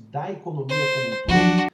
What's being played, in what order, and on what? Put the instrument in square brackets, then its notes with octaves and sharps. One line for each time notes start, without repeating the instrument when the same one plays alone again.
[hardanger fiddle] C5
[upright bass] F3 F#3 [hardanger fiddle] D4 F#4